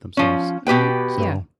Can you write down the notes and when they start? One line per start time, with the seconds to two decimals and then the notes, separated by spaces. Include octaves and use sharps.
0.17 F3 C#4
0.67 B2 G4 B4 G5